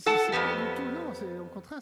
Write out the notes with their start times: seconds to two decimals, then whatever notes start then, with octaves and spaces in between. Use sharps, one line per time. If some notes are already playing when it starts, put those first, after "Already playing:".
0.06 A4 F#5 A5
0.32 F2 B2 B3 G4